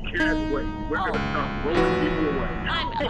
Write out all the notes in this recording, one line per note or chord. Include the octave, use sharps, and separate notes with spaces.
D#4
C#2
A1 E3 F3 F#4 B4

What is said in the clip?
can't wait. We're Oh. gonna start blowing people away. I'm-